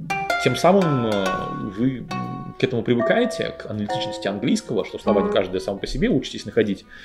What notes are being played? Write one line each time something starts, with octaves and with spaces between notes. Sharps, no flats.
G4
F5
D3
F5
F#4
F#4
E5 D6
E4 C5 F#5
G#3 G4 G#5 C#6